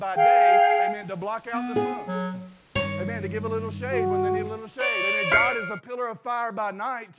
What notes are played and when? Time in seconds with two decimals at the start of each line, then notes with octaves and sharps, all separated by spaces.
0.15 G#4 F5 G5
1.54 B3
1.76 G#4
2.08 F#3
2.75 G2 D#3 C#5
3.93 F#4
4.80 C#5 D5
5.32 F6 C7 C#7